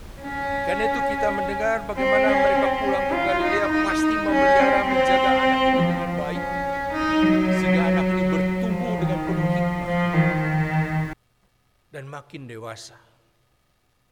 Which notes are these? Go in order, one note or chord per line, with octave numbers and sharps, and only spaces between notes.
C#4
C4
C#4
C4
C#4
F4
D#4
D#4
D#4
C#4
C4
C4
F3
F3
C#4
D#4
F#3
F3
D#3
F3
F3
D#3